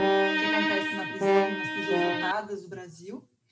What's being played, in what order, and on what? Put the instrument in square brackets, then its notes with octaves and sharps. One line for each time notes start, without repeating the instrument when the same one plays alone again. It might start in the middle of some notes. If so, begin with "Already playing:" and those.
Already playing: [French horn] G3 [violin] D#4
[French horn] G3 [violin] D#4
[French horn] F3